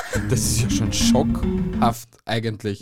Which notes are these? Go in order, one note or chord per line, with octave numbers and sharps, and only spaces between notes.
G#2
D2
D#2
G3
D4
G#2
A#3
F1
F3
F#3
E3
A3